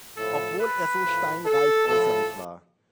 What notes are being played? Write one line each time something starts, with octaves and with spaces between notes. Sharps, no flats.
A2 F3 A4
B4
A2 F3
A4
A2 F3 A4